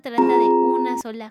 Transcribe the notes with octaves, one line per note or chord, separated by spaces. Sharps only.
C4 F4 G#4 A#5